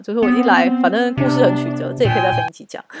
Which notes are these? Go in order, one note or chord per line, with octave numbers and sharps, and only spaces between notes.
B3 C4
C3 B3 D4
A#2 G5 G#5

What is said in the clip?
就是我一来，反正故事很曲折，这也可以再分一集讲。